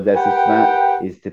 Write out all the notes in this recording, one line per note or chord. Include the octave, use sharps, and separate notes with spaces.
G4 A#4 B4 F#5 G5